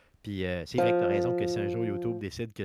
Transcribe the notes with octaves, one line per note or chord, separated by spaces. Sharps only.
F3